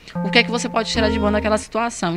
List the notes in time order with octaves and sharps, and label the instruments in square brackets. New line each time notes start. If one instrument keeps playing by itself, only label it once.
[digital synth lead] F3
[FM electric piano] D#2 [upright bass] C4 [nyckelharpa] A#4